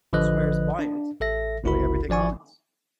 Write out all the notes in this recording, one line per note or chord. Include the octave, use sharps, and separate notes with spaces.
A1 D3 F3 B4 D#5 F#6
D4
A1 A4 E5 A#6
G1 C#2 E4 F#4 A#4 B5
G#1 F3 D5 G#5 C#6